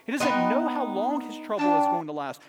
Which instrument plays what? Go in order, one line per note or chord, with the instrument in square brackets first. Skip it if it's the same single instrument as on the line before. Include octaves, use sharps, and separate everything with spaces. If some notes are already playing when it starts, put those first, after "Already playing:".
[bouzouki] B3 D#4 D#5 [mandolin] G5 C6 F#6
[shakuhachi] D4 [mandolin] G5 A5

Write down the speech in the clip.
He doesn't know how long his trouble is going to last.